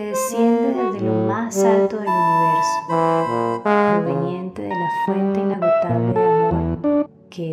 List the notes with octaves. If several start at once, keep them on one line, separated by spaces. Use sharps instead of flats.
C5
A#3
F#4
A2
G3
E4 A5
E3 C5 B5
A#2
G#3 F5
C#3 F4
A#5
G3
E5
A#2
A4
E2
D4